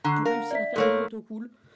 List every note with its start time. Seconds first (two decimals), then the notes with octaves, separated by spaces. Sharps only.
0.04 D3 A#5 C#6 C7
0.25 A#4 F5
0.51 D5 E5 B6
0.76 G#2 A3 A#3 A4 C#5